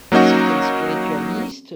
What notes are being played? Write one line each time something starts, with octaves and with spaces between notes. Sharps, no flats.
F#3 A#3 C#4 D#4 F#4